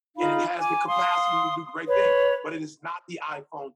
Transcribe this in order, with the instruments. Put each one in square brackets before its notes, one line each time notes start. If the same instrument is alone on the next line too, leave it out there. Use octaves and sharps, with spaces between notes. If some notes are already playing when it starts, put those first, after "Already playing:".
[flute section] D#4 F4 F5 B5
G#5 D6
F5 C6 D#6
B4 C#5